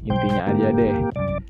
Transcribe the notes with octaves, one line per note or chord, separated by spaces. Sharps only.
B1 C5 G5
G2 D3 A#3 G4
C2 F#2 D5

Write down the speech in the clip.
Intinya aja deh